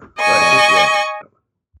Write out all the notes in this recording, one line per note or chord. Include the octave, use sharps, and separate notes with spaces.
D#5 G#5 C#6